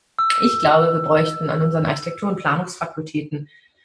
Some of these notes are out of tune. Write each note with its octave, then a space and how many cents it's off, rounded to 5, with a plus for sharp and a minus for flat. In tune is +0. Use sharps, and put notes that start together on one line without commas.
E6 +15